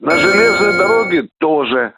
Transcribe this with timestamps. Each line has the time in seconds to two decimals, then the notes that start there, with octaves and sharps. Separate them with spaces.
0.10 D1 A#1 F2 C4 C#5 D5 F6 C#7